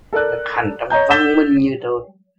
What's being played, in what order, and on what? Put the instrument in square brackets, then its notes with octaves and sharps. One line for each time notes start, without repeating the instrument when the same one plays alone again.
[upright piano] A4 A#4 D5 F#6
C#5 D#5 A#5 G6
E6 G6 A6 B6 E7 G7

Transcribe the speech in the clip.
thực hành trong văn minh như tôi.